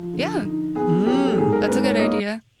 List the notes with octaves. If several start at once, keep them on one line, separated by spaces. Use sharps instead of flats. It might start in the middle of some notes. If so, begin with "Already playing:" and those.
Already playing: F3
D3
D#4
B3 G#4
F#3 G4
A4
G#2 G#4
A#4
G#2 B4
C#5
A#3 D#5